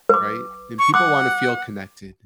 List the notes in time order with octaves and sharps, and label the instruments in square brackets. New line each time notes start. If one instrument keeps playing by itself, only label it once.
[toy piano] B4 D6
[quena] C#6
[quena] F#5 [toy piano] D6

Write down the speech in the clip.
right? And people want to feel connected.